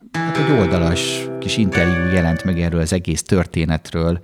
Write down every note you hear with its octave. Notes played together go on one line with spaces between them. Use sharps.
E3
C3
C#5 D5 F#5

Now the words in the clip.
hát egy oldalas kis interjú jelent meg erről az egész történetről,